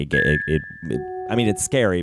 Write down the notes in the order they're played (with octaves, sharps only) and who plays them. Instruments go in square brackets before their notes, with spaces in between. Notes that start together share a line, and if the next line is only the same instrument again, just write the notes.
[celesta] G#6 A6
[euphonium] F#4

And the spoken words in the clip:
it, it, it, it I mean, it's scary,